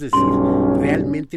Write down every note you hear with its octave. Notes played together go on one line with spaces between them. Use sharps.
B1 G2 C#4 C6